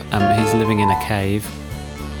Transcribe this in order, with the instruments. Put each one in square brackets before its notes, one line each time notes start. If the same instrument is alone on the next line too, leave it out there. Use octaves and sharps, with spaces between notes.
[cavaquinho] F4 C#5
A4 D#5
C6
[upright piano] A5 B5
F#5